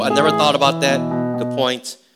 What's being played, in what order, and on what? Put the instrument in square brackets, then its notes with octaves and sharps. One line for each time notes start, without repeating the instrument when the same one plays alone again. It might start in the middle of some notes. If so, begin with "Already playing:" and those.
Already playing: [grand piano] A2
G#4
E3
G#4
E3
E3
B2
B2
B2